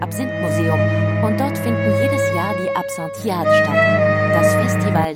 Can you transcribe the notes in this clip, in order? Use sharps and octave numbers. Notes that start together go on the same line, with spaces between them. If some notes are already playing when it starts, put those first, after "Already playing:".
Already playing: G#2 E3
D#5
C#5
G#2 D#3 F#3
D#5
E5
D#5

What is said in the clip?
Absinthmuseum und dort finden jedes Jahr die Absinthiade statt, das Festival